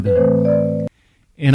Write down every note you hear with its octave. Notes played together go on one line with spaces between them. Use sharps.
B4
A2 E3 A3 C4 C5
D5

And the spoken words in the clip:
them? And